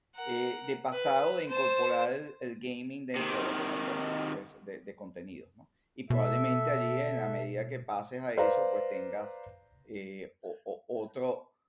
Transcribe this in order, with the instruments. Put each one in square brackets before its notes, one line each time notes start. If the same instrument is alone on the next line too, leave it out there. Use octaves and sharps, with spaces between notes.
[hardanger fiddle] A#4 F#5
B4
C5 A5
[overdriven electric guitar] C3 D#3
[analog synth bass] B2 [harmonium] A4 E5
[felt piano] B4 C5 D5 F5 A#5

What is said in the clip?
eh, de pasado de incorporar el, gaming dentro de la plataforma de, de, contenidos, ¿no? Y probablemente allí, en la medida que pases a eso, pues tengas eh, otro